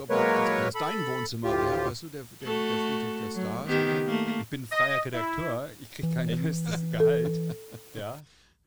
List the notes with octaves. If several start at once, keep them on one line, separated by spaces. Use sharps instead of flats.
F#3 G#3 A#3 A#4 B4 C#5
A4 B5
D2 A2 F4 G4
A3 F#4 A4
F#3
D#3 B3 G4
A3 A#3
D#5
E4
E3
A4